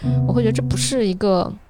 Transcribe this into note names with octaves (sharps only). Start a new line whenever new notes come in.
D#2 C3 B3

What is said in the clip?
我会觉得这不是一个